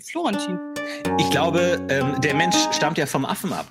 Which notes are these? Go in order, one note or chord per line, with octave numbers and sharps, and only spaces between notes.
D4
D5
F#2
C#5
C4
G#3
D#4
A#5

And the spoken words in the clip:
Florentin. Ich glaube, ähm, der Mensch stammt ja vom Affen ab.